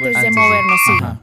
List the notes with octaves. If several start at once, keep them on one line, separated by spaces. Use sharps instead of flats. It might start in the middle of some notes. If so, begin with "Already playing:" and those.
Already playing: C7
C#6 C#7
D6 D7